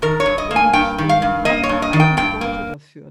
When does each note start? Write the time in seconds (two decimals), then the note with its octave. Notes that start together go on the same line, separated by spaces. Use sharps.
0.02 D#3 A#4
0.20 C#5
0.26 G2
0.38 D#5
0.51 A#3
0.56 G#5
0.73 G2 G5
0.98 D#3
1.09 F5
1.22 G2
1.45 A#3 D#5
1.63 C#5
1.69 G2
1.82 D#5
1.93 D#3
2.00 G5
2.17 G2 G5
2.41 A#3